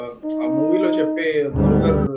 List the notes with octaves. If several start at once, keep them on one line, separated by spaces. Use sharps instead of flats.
D#4
D2 G#2 G3 B3